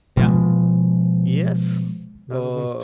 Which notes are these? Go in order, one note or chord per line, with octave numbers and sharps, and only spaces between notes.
B2 F3 G#3